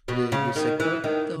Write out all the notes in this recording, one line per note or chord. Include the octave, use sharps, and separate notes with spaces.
B2
C#3
D#3
E3
D#3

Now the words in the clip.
e, bir sektör. Doğru.